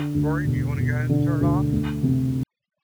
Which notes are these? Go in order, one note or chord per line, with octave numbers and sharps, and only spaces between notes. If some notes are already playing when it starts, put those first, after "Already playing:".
Already playing: D3
D2
E1
E1
D3
D2
A3
C3